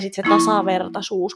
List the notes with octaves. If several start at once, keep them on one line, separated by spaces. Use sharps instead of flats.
F3 A#3 E4 C#6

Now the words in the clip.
sitten se tasavertaisuus,